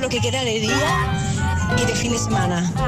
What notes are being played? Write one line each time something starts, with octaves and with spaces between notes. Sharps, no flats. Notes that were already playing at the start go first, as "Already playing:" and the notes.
F#7
C#4 G4 A#6
G5
F#6
A1 B4 F5
D6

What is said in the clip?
lo que queda de día y de fin de semana.